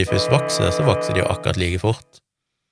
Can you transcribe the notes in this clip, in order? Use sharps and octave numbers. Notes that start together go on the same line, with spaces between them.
D3 E3 B3 D#5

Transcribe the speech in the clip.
de først vokser, så vokser de jo akkurat like fort.